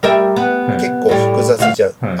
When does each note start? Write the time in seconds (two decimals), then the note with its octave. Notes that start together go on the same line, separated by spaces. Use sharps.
0.03 G3 A#4 E5
0.36 B3
1.09 A2 G3
1.59 D2 F#4 F5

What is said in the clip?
はい。結構複雑じゃん、はい。